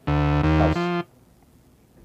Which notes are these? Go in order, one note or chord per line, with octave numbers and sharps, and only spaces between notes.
D2
D#2
F3